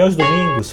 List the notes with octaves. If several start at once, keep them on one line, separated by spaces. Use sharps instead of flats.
G#4 C#5 G#5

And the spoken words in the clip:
aos domingos